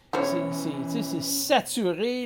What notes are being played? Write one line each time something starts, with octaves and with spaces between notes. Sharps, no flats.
G#2 B2 E3 C#4 E4 G4 C5 C#5